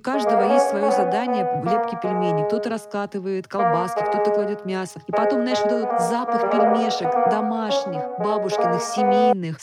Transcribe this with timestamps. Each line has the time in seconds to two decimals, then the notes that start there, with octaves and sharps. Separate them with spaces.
0.13 G#3
0.26 A#3
0.37 B3
0.49 C#4
0.82 C#4
0.89 B3
1.27 B3
1.66 A#3
2.04 G#3
3.58 A#3
3.97 G#3
5.13 G#3
5.51 G#3
5.82 B3
5.90 A#3
6.28 A#3
6.43 G3
6.50 G#3
6.59 A#3
6.66 B3
7.04 B3
7.16 A#3
7.27 B3
7.69 C#4
7.94 B3
8.20 G#3
8.51 G#3
8.58 A#3
8.98 B3